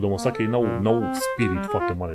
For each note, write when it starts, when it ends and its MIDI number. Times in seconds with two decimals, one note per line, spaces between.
0.15 0.31 58
0.34 0.51 69
0.57 0.78 46
0.87 0.99 58
1.00 1.19 60
1.20 1.33 72
1.39 1.53 66
1.55 1.63 55
1.68 1.77 68
1.80 1.90 65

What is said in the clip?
demonstrat că ei n-au, n-au spirit foarte mare